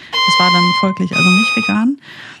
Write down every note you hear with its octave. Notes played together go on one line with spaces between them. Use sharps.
C6
D#6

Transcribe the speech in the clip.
Das war dann folglich also nicht vegan.